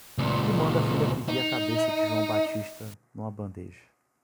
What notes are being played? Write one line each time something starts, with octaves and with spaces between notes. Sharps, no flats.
C#2 A#2
D#4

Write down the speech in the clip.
e manda a filha pedir a cabeça de João Batista numa bandeja,